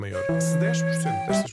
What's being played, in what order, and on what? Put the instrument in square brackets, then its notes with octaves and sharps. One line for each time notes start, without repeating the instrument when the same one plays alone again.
[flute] C#5
[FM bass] E3
[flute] G5
[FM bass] G3 [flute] E5